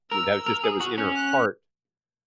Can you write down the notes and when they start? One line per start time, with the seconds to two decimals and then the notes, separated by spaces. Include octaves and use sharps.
0.11 A#4 E6
0.46 A#4
0.64 G#4
0.80 F#4
0.98 C#4
1.16 F#6